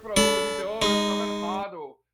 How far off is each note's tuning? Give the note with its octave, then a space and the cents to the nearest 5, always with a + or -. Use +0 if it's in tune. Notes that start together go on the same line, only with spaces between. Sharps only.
D4 -45 A4 +0 B5 +0
G#3 -25 D#4 +0